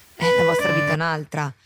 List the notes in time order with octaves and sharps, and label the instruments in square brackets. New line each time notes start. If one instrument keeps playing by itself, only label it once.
[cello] B4
D3 D5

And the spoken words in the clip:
eh, la vostra vita è un'altra.